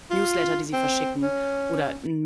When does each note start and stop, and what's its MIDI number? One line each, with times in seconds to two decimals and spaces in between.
0.10 0.60 65
0.73 1.13 60
1.23 1.97 61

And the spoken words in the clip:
Newsletter, die sie verschicken oder einen